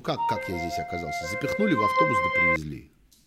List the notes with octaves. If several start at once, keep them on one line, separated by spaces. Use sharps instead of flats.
A#5
C5
F5
F5
F5
F5
C5
C5
C5
C6
C5
C6
C5